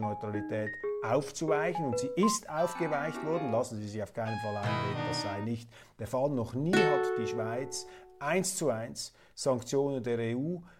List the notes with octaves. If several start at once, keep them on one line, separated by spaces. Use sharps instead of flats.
G#5
D#4
A#6
G#4
G#4
G#5
B4
C6
A5 B5 D6 E6 G6
C4 G#5 C#7
B3 D6 F6 A#6 B6
C#4 E4 F#4 G4 E5 A5
G4 G#4 F5 G#5
G#5
B2 D#3 E4 D#5
D4 D#4
F#4 A4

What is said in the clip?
Neutralität aufzuweichen und sie ist aufgeweicht worden. Lassen Sie sich auf keinen Fall einreden, das sei nicht der Fall. Noch nie hat die Schweiz eins zu eins Sanktionen der EU